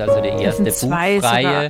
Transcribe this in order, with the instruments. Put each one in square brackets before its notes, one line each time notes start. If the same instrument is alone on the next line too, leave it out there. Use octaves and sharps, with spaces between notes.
[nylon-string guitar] G#2 C#5
D#3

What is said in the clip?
also der erste buchfreie.